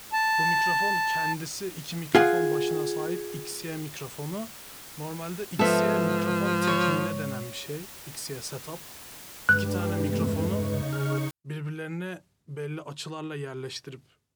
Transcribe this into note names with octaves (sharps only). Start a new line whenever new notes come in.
A5
F4 G#4 F#5
G#2 F3 B3 A4 E5
C#5
G2 G#3 D4 G4 B4 F#6
E2 C3 A3
C#3 D#4 C#6
G#4 F6